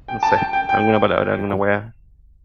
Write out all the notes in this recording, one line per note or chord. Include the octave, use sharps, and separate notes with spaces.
G5
A5
G5
G5
G5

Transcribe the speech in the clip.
No sé. Alguna palabra, alguna wea.